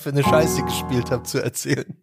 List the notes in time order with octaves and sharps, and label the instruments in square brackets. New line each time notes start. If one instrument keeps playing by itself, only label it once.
[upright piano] E1 B2 F#3 G#5 C6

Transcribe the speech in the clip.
für eine Scheiße gespielt habe, zu erzählen?